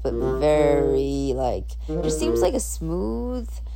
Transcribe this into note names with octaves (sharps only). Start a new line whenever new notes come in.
A#2
C3
D#3
D#3
F3
D#3
A#2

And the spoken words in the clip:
but very like just seems like a smooth,